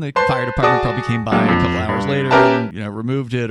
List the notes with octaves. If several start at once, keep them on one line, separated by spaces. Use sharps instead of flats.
B4 C5 A5 C6
F#4 G#4 D5 A5 D#6
F#3 G#3 A#3 D4
F2
G2
C#4 G4 A#4 B4 E5 A5